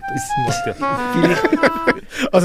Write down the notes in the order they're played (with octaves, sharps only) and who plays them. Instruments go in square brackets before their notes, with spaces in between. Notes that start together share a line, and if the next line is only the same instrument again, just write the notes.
[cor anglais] G5
G#5
F5
C#4
B3
A4
E4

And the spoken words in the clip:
Das macht ja. vielleicht Also